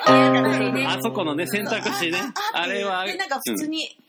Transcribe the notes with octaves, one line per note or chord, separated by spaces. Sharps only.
C3 C4 D#5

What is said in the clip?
やっぱりね。あそこのね選択肢ね。あれはでなんか普通に、